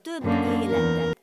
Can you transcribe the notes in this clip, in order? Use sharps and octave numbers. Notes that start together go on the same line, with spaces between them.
F#2 D3 A#3
E2 A#4